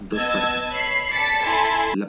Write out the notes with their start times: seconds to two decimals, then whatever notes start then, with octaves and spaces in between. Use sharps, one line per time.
0.14 B3 D#5 A5 E6 G#6
0.72 C#5 B5 C7
1.11 D5 A5 A6 B6 C#7
1.43 E4 A4 G#5 A5 B5 C6